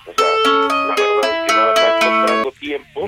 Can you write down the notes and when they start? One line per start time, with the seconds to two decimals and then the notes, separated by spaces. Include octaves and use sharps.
0.18 A4
0.45 C#4
0.70 D#5
0.97 G#4
1.23 E4
1.49 A3
1.76 E4
2.01 A3
2.27 C#5